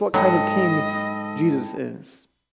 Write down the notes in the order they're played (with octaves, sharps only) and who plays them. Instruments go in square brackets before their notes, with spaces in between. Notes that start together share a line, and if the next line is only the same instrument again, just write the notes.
[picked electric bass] G#2 [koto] F#3 [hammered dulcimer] A4 G5 B5 [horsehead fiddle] D#5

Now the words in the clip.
what kind of king Jesus is.